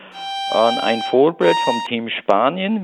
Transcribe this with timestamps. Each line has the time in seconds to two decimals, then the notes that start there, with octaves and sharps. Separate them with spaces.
0.17 G5
1.44 A#5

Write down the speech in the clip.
an ein Vorbild vom Team Spanien.